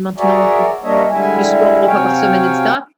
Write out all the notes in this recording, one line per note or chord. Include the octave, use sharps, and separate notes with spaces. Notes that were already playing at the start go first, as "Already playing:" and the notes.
F#4 G#4 A#4 C#5 D5 E5
G3 A#3 D4 C#5 D#5 E5
D3 G3 G#3 E4 E5 G#5
C3 F#3 C#5 F5 G5 G#5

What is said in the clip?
maintenant, du sport trois fois par semaine, etc.